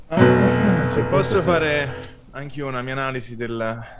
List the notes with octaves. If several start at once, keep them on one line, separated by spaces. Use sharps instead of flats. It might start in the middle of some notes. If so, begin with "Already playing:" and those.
F1 B2 F#3